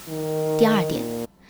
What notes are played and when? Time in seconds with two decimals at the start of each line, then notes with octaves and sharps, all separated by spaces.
0.08 D#3
0.93 A#2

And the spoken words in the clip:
第二点，